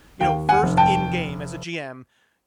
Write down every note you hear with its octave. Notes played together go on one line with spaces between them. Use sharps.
D#2 F5 G5
F#5 G#5
F1
G5 A5